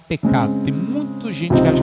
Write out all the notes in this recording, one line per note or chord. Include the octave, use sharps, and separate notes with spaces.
C#3 G#3 C4
C#2 C3 F3 C4 D#4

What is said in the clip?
pecado. Tem muita gente que acha